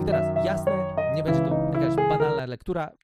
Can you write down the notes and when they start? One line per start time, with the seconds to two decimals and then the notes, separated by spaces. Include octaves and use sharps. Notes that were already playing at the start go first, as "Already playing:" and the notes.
Already playing: F#2 D#3 F#3
0.12 E5
0.36 E5
0.67 C#5
0.97 D#5
1.28 C#2 C#3 E3 E4
1.51 D#4
1.75 E4
1.98 G#4
2.20 A#4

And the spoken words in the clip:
I teraz, jasne, nie będzie to jakaś banalna lektura.